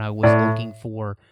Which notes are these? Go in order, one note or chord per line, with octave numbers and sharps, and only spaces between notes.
A2 D5